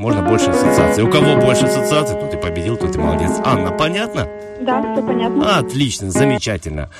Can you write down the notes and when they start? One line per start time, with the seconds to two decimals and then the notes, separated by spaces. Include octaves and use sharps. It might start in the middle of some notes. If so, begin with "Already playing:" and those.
0.09 D4
0.25 F4
0.41 C#4
0.53 B3
0.65 G#3
0.78 G#3
1.05 F#3
1.21 G#3
1.37 G#3
1.61 G#3
2.80 F#3
2.98 A3
3.04 G#3
3.28 G#3
3.52 G#3
4.71 A3
4.83 A3
4.96 A3
5.07 F#3
6.15 G#3